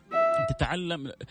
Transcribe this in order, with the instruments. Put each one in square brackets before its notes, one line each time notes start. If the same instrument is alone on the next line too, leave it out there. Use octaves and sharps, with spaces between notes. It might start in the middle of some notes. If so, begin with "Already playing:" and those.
[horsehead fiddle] E5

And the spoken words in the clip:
تتعلم